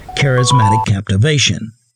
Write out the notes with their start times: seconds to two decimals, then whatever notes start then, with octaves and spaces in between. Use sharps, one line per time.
0.09 F#5
0.37 B4 C#6
0.50 B5
0.62 F#5 A5